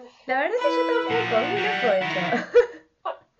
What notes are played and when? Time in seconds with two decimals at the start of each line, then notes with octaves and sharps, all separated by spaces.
0.59 E4 B4
1.10 A#2 F3 F#5
1.57 F#3 G3
2.02 D#3 E4